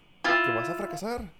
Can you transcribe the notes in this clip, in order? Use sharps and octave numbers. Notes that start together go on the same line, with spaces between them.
E4 F4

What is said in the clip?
que vas a fracasar.